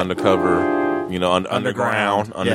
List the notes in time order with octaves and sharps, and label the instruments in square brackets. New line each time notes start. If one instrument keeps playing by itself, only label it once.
[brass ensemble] D4 E4 F4 G4 G#4 C5